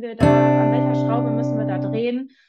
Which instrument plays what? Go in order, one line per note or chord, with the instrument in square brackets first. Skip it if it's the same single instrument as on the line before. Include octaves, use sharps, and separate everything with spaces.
[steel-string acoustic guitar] C3 D4